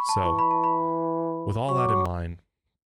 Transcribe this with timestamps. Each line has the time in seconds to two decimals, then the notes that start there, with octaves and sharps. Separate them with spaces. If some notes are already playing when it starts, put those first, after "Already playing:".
Already playing: B5 C#6
0.09 A5
0.26 E3 C#6
0.39 B5
0.51 A5
0.64 B5
1.69 F#3 C#6
1.78 D6
1.89 C#6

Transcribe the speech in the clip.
So, with all that in mind,